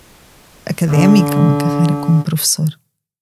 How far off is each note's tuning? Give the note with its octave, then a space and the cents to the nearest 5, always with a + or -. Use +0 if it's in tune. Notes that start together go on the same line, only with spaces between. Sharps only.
D3 -30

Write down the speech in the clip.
académica, uma carreira como professor?